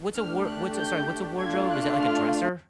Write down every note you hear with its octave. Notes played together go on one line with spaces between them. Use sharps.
A3 D4 G4 F6
F#6
G6
A3 D4 F4 G#6
F#6
F6